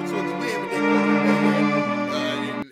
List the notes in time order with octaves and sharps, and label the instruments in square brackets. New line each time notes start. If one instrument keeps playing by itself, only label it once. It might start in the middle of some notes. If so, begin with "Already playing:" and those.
Already playing: [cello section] D3 F#3 D4 F4
B4
B4
D3 G#3 D4 A#4
A#4
D5
B2 G#3 D4
D#5